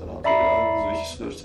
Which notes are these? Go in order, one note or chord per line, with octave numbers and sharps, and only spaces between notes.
D5 E5 A#5 B5 C7